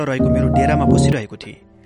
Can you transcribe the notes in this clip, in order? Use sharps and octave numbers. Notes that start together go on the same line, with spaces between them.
D#2 C#3 F3 D#5
F5
D#2 C#3 F3